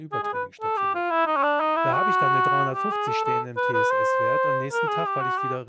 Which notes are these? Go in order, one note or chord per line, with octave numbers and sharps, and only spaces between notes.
G#4
G#4
B4
A4
G4
F4
E4
D#4
C#4
D4
D#4
E4
F#4
G4
G#4
A4
A4
B4
B4
C5
A#4
G#4
G4
F#4
G4